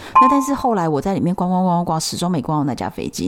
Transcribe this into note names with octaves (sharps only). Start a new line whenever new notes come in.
A5 C6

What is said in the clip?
那但是后来我在里面逛逛逛逛逛，始终没逛到那架飞机。